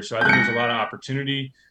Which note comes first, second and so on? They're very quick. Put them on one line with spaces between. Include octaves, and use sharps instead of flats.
G6 F#6 C#7 A#6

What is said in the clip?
So I think there's a lot of opportunity